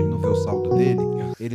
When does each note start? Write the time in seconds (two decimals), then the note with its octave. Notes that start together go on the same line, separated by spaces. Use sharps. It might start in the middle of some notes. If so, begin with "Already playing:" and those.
Already playing: F#2 D#3 F#3 A#4
0.24 B4
0.32 A#4
0.52 F#4
0.71 B2 F#3 F#4
0.87 F#4
0.98 G#4